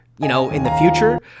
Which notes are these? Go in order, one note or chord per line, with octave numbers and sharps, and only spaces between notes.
C#3 D#5 G#5
D#2
F5 A#5
F3